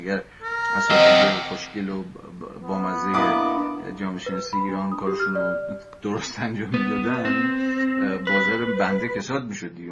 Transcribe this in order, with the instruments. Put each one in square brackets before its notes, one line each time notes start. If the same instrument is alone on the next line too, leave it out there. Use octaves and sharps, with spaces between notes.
[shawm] A#4
[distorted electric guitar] F3 F#4 [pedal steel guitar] C4 G4 E5 [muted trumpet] D#5
[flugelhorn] B3
[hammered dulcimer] A#3 E4 D#5 [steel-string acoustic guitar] D4 F#5 [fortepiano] D6 D#6
[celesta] B4
B5
D4
D#6
G4
F6
D5
[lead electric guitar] B3
C4
B4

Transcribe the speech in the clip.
اگر اساتید خوشگل و بامزه جامعه شناسی ایران کارشون رو درست انجام می‌دادن بازار بنده کساد می‌شد دیگه.